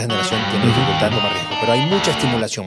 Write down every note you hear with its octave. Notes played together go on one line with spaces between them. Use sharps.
F#3
G2
D#2
D#4
D4
D2